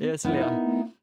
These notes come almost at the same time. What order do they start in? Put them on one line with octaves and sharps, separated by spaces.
B3 E4 D#4 A#4 E5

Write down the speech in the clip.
Esel, ja. Mhm.